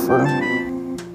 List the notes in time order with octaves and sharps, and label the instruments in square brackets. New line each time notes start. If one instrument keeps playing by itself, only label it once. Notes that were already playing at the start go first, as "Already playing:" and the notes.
Already playing: [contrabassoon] F#2
[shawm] G5
[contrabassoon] G2 [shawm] A5
[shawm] B5
[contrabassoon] B2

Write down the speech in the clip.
for